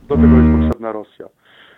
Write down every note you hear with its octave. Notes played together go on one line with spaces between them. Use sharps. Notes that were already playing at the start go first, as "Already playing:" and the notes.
D#2